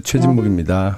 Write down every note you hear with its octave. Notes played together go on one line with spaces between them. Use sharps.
F3 E4
F4